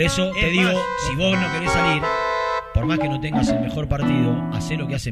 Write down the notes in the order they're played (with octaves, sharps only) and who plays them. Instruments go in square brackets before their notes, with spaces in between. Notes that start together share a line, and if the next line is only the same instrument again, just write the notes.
[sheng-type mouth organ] C#4
C6
B4 C5
C4 F#4 B5 C#6 G6
C#4 G4 A#4 C#6
A4 B4 C5 E5
[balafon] D#4
D5 G#5
A3 A#3 C#4 D4
C#5 E5
[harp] E3 B3 C#4 D4 E4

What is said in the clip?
eso te digo, más, si vos favor. no querés salir, por más que no tengas el mejor partido, hacé lo que hace